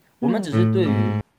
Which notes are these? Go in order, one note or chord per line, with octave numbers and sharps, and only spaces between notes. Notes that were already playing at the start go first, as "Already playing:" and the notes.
A2
G#2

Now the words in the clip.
我们只是对于